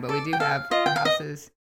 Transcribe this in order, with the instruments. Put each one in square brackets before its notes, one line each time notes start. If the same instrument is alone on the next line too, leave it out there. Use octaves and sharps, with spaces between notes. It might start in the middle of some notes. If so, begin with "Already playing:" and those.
[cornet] A4 [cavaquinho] D5
[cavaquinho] G5
[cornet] A4 [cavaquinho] F5
[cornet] F4 [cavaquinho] D#5
[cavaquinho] G5
F5
D#5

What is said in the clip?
But we do have our houses